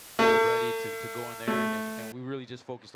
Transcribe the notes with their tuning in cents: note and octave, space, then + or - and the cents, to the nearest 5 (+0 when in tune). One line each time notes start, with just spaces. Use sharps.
A3 +40
A3 -5